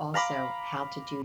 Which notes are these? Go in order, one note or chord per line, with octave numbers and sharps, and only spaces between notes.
F5 A#5 B5 D6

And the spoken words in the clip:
also how to do